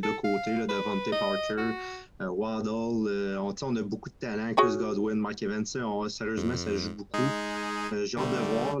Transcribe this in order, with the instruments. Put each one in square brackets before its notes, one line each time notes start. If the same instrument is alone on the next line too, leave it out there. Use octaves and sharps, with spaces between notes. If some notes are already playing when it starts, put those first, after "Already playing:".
[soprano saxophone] A4
F5
B4
D#5
F#4
[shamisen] F#4 G#4 C#5
[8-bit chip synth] F2
G#3 D#4 G#4
D3 G3 A3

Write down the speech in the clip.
deux côtés, là, Devontae Parker, Waddle. On, on, a beaucoup de talent. Chris Godwin, Mike Evans. sérieusement, ça joue beaucoup. Euh, j'ai hâte de voir.